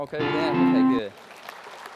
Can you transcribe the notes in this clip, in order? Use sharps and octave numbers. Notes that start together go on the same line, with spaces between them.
D3 F4
C4